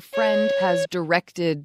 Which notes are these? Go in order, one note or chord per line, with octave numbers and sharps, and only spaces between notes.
C#5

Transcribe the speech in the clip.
friend has directed